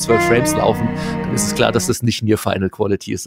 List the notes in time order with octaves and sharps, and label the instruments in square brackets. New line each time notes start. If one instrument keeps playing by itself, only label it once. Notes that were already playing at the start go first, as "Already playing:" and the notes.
Already playing: [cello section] F#2 D#3
F4
D#4
B3
A#3
G#3
F#3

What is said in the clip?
12 Frames laufen, dann ist es klar, dass das nicht Near Final Quality ist.